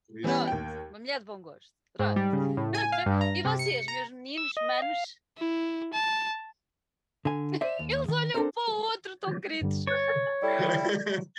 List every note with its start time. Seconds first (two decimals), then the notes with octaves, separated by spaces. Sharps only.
0.24 E3 G3 B3 C#4
0.47 D#2 G5
1.99 G#2
2.16 G3
2.33 C#3
2.57 A2
2.75 G#5
2.92 F5
3.06 G2
3.21 A#5
3.45 C3
3.59 C#7
3.88 A#5
4.37 E6
4.57 D#5
4.82 F5
5.38 E4
5.93 A5
7.25 D3 G#5
7.61 C5 D5 E5
7.79 D#2
8.08 D#3
8.34 C4 D4 D#4 A4 A#4 C5
9.61 G2 D3 G3
9.87 C#5 A6
10.42 G3 E4 A4 D5